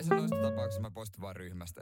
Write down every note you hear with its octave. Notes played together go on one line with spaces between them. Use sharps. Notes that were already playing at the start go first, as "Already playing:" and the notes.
Already playing: E3
A3 G4
G2 C#5
G2